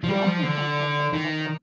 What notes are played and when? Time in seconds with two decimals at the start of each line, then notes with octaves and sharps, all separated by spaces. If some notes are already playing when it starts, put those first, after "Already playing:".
0.03 F3
0.09 G3
0.26 F3
0.43 D3
1.13 D#3